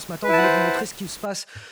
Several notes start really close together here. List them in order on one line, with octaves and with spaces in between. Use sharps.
B4 E4 A5 F#5 C5